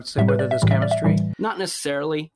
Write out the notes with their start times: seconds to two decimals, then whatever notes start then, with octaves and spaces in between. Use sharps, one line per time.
0.18 A2 G3 E5
0.28 B4
0.39 D5
0.51 E5
0.62 A2 E3 G3
0.71 E5
0.82 D5
0.91 E5
1.04 A2 E3 G3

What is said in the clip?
say whether there's chemistry? Not necessarily.